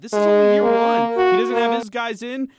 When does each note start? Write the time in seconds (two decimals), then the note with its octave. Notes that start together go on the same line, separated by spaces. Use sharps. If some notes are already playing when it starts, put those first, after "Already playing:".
0.13 G#3
0.62 A#3
1.17 F#4
1.52 A#3